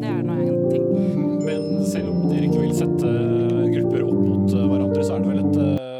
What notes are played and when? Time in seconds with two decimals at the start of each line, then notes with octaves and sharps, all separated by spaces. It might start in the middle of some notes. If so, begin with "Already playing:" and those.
Already playing: A#2 D3
0.09 F3
0.36 C4
0.64 G4
0.90 G3
1.17 D4
1.44 A#4
1.70 G3
1.96 F2
2.24 D3
2.50 A#3
2.77 F4
3.04 A#2
3.30 F3
3.56 D4
3.84 G4
4.11 G2
4.37 G3
4.64 D4
4.91 A#4
5.18 G2
5.44 D3